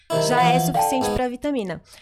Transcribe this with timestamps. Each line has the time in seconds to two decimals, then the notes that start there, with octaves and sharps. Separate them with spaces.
0.10 C3 D#3 E4
0.37 E3 F3 F#5
0.74 D3 F5 G5 A5
1.01 G#2 B3 G#5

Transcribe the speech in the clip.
já é suficiente para vitamina.